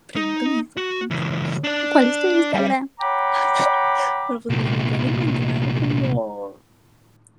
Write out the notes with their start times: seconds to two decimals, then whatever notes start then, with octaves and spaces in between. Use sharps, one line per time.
0.16 D#4
0.77 F#4
1.11 C#2 E3
1.64 D4 D5
2.54 G3
3.00 C#5 F#5 G5 A#5 B5 D6
4.50 C2 A#2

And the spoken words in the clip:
Pregúntame eso, pregúntame eso. ¿Cuál es tu Instagram? Bueno, pues miren, me pueden encontrar como.